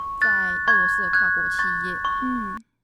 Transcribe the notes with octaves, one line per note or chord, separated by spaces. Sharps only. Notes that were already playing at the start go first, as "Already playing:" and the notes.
Already playing: C#6
F#6 A6
C#6 G#6
F#6 G#6
C#6 A6
C#6